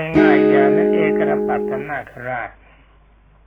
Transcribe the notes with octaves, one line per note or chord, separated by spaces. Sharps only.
G#3 D#4 F#4 G#4